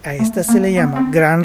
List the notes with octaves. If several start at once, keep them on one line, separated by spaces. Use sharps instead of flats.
A3
A#3
B3
C4